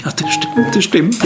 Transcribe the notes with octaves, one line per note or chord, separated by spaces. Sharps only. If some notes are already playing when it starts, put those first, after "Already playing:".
D#3 G#5
C#3 A#4 G#6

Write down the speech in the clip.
Ja, das stimmt, das stimmt.